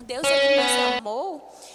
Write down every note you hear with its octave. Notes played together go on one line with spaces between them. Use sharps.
C#4
B3